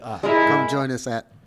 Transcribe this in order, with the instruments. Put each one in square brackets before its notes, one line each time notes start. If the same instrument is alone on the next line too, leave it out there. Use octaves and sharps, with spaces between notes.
[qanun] G#3 G#4 A#4 [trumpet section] E4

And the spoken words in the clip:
Ah, Come yeah. join us at